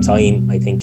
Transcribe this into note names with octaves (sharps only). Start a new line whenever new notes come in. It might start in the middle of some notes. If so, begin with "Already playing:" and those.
Already playing: E2 B2 G3 A#3 B3 C#4
B2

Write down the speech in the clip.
time, I think,